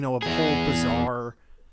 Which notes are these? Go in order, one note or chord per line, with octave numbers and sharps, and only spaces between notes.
E2 G#4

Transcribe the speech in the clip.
know a whole bizarre